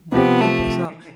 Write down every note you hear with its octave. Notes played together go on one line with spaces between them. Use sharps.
C3 F3 B3 C4 G4
A3